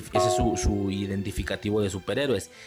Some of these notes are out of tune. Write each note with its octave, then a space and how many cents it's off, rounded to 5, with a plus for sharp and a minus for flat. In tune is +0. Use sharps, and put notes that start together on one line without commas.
F#4 -25 D#5 +35 A#5 +0